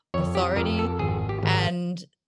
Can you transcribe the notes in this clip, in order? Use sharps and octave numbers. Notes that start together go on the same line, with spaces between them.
F2 C#5
G4
F2 A#4
A4
G#1 G#4
G4
G#1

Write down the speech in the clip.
authority. And